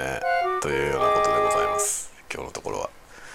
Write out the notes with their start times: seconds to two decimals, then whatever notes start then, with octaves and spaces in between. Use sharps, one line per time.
0.21 C5 F5 F#5 F#6
0.44 F#4 D6
0.69 A#4
0.98 G#4 D#5 G5 D6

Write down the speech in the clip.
ね。というようなことでございます。今日のところは。